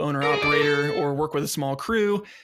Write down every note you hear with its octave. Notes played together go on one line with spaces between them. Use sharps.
A#4
G#4
D5
A#4
A4